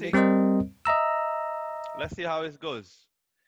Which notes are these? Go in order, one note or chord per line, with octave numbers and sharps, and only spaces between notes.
G3 C4 A#4 C5 D#5
D#5 E5 A#5 E6